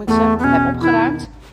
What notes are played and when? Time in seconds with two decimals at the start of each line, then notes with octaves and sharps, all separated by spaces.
0.07 E2 A3
0.39 B3
0.44 B2 C#4
0.81 D#3 E4